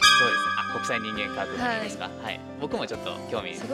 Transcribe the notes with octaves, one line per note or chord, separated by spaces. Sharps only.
D6 D#6 G6 G#6